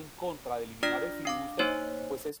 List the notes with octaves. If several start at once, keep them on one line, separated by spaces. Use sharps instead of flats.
D4 F4 D5 F6 A#6
D4 F5 D6
A#3 D#4 C5 C#5